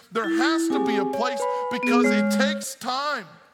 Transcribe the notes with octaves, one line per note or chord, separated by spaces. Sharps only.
E4 A6
C4 G4 G#4 G#5
C#5
B4 B5
B3 G#4
G#3 C#5 F6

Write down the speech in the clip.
There has to be a place because it takes time.